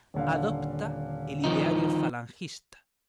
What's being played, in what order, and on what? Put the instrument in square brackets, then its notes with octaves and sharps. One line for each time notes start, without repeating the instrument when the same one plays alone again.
[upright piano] D#1 D3 F5
[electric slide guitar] D#3 F3 D#4